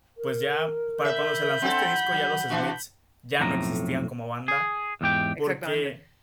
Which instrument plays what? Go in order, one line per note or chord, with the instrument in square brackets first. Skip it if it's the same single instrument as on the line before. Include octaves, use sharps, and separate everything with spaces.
[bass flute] A#4
[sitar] E5 [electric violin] B5 G6
[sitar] C4 D4 A4 [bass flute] F#5
[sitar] F#3
E3 D4 F#4
[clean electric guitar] B1 F2 A2 A#5
G#4
E2 G#2 G4 G5